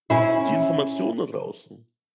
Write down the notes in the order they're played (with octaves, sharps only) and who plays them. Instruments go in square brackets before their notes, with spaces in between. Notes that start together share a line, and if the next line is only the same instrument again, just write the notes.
[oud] C#4 E4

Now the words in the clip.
die Informationen da draußen